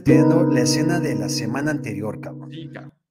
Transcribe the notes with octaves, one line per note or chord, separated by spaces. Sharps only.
C#3 B3 D4 D#4 A#4 B4